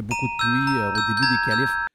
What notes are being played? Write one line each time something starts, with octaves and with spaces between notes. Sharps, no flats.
A#5 D#7
E6 G6
A#5
E6 G6
G6
A#5 G#6
E6 G6